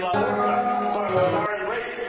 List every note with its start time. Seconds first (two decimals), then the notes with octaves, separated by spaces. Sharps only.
0.14 G#3 C#4
0.38 B3
1.09 F#3
1.17 D#3
1.23 E3